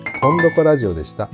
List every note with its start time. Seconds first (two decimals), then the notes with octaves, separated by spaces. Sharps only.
0.06 C7
0.14 C#7
0.22 C6
0.31 B5
0.39 A6